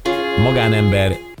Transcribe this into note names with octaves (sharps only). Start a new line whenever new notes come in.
C#4 F4 G#4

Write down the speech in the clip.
magánember,